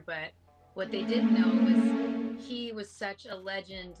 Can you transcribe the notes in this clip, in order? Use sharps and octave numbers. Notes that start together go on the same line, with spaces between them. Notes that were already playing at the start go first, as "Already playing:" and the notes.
A3 A#3 C#4